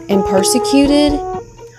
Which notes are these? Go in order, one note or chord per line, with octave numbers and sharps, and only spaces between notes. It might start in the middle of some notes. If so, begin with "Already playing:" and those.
G#4
F#4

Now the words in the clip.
and persecuted